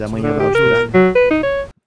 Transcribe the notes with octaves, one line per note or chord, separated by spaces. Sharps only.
D3
G4
A#4
F#3
B4
D#4
C#5